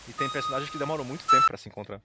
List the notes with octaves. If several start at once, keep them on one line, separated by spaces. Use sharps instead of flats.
D#6
E6